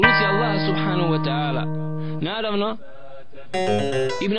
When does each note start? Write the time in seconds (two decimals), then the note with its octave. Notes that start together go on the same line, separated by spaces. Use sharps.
0.03 D#3 D#4 D5 G5 B5
3.54 F#3
3.67 G#2
3.79 C#3
3.93 C3
4.09 B4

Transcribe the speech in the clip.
ruci Allaha subhanahu wa ta'ala. Naravno Ibn